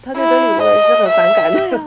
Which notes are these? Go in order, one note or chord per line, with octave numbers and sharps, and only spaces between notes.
E4
D#5
E5